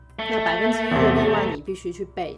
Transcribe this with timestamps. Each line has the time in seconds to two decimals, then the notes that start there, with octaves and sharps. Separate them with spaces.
0.19 A3
0.91 E2 C3
1.34 A#5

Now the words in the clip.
那百分之一的例外你必须去背。